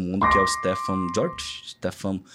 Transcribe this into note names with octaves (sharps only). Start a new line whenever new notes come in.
C6 D6 A#6